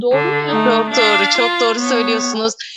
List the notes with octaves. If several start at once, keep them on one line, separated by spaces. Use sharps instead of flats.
D3
A3 D#4
D4 F5
F4
B3 C#5